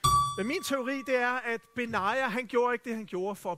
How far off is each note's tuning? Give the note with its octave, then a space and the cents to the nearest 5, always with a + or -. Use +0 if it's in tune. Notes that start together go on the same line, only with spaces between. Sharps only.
D6 -35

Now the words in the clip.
men min teori, det er, at Benaja, han gjorde ikke det, han gjorde for at